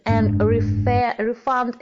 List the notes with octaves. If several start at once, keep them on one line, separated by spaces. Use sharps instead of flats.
F#1 G#2 C#3 D4